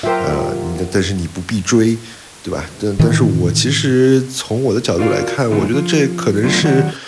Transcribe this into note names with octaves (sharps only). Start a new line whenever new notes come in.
F#3 F4 G4 A#4 C5 E5
A2 D#3 E3
F4 F#4 A#4 D5 D#5 F5
A2 D3 E3 G3 G#3 B3
F3
F#3 A3 B3 D4 F4
D#3 F#3 D5 D#5 F#5